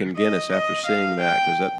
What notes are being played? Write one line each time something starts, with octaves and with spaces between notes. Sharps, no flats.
D#5
D#5
F5
G5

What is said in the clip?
in Guinness after seeing that because that,